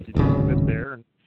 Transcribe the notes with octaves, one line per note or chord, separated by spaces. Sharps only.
D1 G#1 C#3 C4